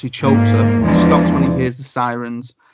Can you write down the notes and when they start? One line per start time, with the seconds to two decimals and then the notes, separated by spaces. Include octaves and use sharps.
0.21 G#2 A#3
0.82 E2 E3 F3 G#3 D4